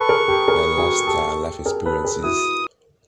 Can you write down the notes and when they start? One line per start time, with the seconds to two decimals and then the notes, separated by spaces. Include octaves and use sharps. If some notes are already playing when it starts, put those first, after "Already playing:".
Already playing: A4 B4 C#6
0.09 G#4 A#4
0.28 G4 A4
0.48 G#4 A#4
0.78 F#4 G#4
1.07 G4 A4
1.65 G#4 A#4
1.85 A4 B4
2.05 G#4 A#4
2.24 E4 F#4 D#6